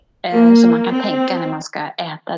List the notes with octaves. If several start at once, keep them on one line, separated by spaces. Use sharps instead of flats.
A#3
C4